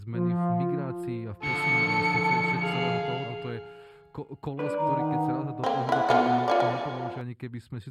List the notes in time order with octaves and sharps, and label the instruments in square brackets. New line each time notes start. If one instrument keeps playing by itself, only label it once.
[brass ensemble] F3
[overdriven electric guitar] D3 F3 [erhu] A4 [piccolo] C#7
[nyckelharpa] G#4 F5
[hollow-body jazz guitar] D4 B4
[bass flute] D#3 [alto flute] A#5
[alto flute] F#5
[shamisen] A#3 C4
E4 F#5
B3 F4 F#4
F4 C#5 D5
F3